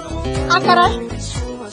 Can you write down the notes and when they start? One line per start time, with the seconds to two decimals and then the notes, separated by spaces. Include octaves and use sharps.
0.24 C3
0.63 F3 A#3